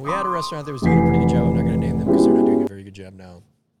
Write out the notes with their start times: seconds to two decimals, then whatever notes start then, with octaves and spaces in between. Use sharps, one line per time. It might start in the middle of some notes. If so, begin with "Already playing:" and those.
0.05 C6 D6 D#6
0.82 F1 E3 F#5 G#5 B6 C7
2.06 G#3 B3 C#4 E4 F#4 G4